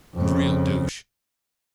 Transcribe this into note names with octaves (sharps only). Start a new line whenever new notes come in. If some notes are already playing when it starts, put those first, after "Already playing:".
F2 C#3